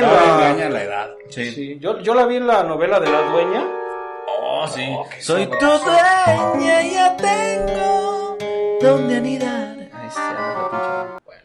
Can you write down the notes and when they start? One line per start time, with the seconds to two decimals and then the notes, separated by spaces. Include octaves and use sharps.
0.09 G#4 B4 C5 D5 B5 D#6
3.06 F#4 G4 A4 A#4 D5 G#5
5.51 C#5 D#5 C#6 A#6
5.65 G5
5.82 C6 C#6
6.26 A2 G#3 B4 A5 A#5
6.38 C5 D#5 F#5 B5 D6
6.54 C#4 F4
6.82 C#4
7.18 G3
7.37 C5
7.67 G#3
8.40 G#3
8.80 D3
8.96 C#4
9.40 C#4
9.93 D#4
10.15 D4 D#4 G4 D5
10.37 G#3 B5
10.54 F#3 G4
10.72 F#3 F4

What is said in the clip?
Todavía la. engaña la edad. Sí. Sí, yo, yo la vi en la novela de la dueña. Oh, sí. Oh, Soy sabroso. tu dueña, ya tengo donde anidar. Ay, se llama esa pinche rola. Bueno.